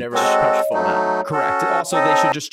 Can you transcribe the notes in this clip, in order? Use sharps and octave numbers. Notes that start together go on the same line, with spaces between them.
G#3 C4 F#4 A4 C#5
D#5
C#5
F#3 A3 D#4
C#4 F#4 A4
C4 D#4 A4 C#5 D#5
A5